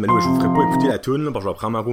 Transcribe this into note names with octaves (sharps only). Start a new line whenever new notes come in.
F3 C6
C3
F3
D#3 A#5
C3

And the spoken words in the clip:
Mais nous, je vous ferai pas écouter la tune, parce que je vais prendre en